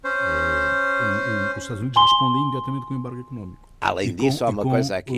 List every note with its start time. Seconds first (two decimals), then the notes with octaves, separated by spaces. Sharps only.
0.04 C#4 C5
1.96 G#5 C6 G7